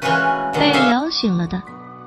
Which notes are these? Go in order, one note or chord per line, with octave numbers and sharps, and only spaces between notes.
E3 G#3 C#4 F4 F#4 B4
B2 D3 D#3 F#3
F4 G#4 C5 C#5 E5 F5